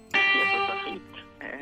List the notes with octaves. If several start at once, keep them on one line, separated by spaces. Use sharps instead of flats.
G4